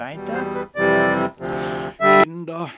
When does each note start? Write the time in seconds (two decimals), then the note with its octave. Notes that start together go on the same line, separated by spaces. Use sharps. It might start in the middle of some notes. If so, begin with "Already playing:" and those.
0.13 E2 B2 G3
0.34 C5
0.55 B4
0.75 F2 C3 E3 G3 D5
1.38 D2 C3 F3
2.00 D3 G3 E5